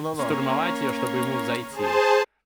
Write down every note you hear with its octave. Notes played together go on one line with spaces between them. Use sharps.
A#3 C#4
G#4 C5 A5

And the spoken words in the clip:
no, no, штурмовать ее, чтобы ему зайти.